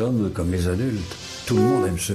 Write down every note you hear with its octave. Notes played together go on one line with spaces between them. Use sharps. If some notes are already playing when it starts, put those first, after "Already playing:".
F#4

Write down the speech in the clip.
hommes comme les adultes. Tout le monde aime ce